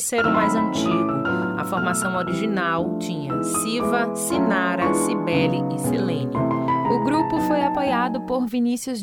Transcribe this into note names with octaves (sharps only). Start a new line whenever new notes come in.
F6
D#3 F#3 A3 C4 D#4 E6
C6
B5
B5
A2 E3 A3 C#4
D#6
D6
E6
A2 F#3 B3 D4 F4 F6
F6
E6
B2 F#3 A3 F6
E6
F6
E6
E3 G3 C4 F6
F3 A3 D4 F4
E3 G#3 B3 D#4 E6
D#6
E3 G#3 B3 E4 D6
F#3 A3 C#4 F4
E3 G#3 B3 D4 F4 C#6
C#3 F#3 B3 D#4
B2 G#3 C#4
C3 E3 A3 C6
C6
B5
C3 E3 G#3 A#5
A#5
A#5
A5
F#3 B3 D#4 A5
G#5
A5
G5
F#3 A#3 D#4 G#5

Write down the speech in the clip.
ser o mais antigo. A formação original tinha Siva, Sinara, Cibele e Silene. O grupo foi apoiado por Vinícius